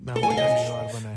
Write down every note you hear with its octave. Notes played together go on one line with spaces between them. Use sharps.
A4
G#5
F5
D#5